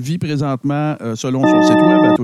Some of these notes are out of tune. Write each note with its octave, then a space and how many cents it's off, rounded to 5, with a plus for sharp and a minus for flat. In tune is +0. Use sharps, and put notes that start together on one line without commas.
F#3 +10 D#4 -5 A5 +0